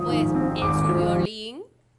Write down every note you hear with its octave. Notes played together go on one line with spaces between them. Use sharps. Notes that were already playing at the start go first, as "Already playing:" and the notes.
Already playing: G#1 F3 D#6
G#2
C4
G#1 D6
F3